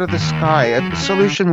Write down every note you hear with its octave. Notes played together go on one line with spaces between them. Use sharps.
G2
D#2
C#2
G#4
F#3
E2
C#4
D3